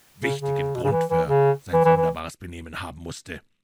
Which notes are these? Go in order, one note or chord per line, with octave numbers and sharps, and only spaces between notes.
C#3
C#3
B2
C#3
E3
E3
C#3
E3
E3
E3